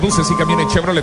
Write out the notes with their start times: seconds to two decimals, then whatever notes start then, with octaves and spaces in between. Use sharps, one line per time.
0.11 G#2 C6 D6
0.30 G#2 C6 D6
0.49 G#3 A#5 C6